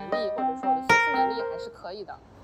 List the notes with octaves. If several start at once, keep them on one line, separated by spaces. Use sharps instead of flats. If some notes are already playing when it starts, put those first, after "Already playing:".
Already playing: G3
D#5
C4
C4
A#4 C5
C4
C5